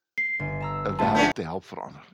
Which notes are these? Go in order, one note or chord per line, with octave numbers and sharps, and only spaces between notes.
C7
G1
A5 A#5 E6
F#2 A2 A3 F4 E5 A5
F3 B3 C#4 D4 G6 B6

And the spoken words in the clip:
'n wêreld te help verander.